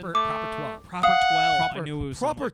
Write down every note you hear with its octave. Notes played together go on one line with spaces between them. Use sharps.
A3 D6
F5 F#5 D#6